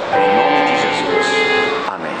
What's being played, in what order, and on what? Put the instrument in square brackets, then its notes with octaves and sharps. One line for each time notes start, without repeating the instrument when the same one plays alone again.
[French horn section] D3 F3 [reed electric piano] B4 G5
[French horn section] C4 G#4 [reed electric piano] A4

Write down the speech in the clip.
Em nome de Jesus. Amém,